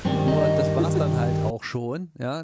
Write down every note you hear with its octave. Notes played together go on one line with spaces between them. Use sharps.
G2 D#3 G3 C4
D#4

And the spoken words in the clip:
Nur das war's dann halt auch schon, ja.